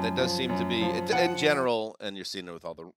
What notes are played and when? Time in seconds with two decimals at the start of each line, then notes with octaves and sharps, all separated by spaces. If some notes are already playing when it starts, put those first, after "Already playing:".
Already playing: F#2 F3 A5
0.18 F3
0.49 F#2
0.81 F3
1.13 F3 F#5